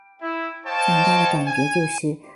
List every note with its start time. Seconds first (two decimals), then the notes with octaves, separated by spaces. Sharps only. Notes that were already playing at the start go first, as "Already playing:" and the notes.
0.21 E4
0.65 C5 C#5 D#5 F5 G5 A5
1.46 G#5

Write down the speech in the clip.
长大的感觉就是